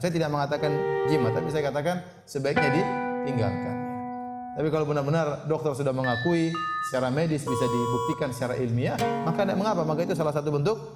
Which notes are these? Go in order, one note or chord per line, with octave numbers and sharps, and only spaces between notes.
G4 A#4
B3 B4 G5
A6
D#6
A#4 B5 C#6
C#3 A#3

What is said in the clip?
Saya tidak mengatakan jimat, tapi saya katakan sebaiknya ditinggalkan. Ya. Tapi kalau benar-benar dokter sudah mengakui secara medis bisa dibuktikan secara ilmiah, maka tidak mengapa, maka itu salah satu bentuk